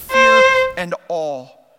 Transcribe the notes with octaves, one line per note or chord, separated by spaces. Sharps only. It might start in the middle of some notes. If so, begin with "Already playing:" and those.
C5